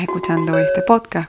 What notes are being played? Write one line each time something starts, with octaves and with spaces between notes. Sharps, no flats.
F#4
F#4
F#4
C#5
C#5